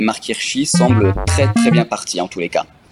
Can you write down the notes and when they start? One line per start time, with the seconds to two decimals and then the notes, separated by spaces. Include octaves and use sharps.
0.74 F3
0.89 G#2
1.03 G2
1.15 G1
1.27 F2
1.41 G#2
1.56 A#3
1.71 E3